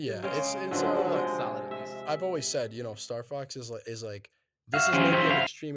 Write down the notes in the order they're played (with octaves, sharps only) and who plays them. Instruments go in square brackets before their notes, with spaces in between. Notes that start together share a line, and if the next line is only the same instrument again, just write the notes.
[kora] C#3 G#3 F5 G5
D3 F3 F#3 G#3
C3 G#3
E5
[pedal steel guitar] F#4 E5 F5
[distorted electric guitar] E3 F#3 [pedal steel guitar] C#4 G4 C5
[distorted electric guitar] F2 E5 [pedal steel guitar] C5
[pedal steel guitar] E4 F#4 [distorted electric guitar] F5